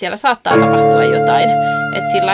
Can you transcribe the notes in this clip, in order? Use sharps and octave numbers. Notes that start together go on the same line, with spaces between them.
A2 D3 C#5 F5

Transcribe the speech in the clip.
siellä saattaa tapahtua jotain. Että sillä,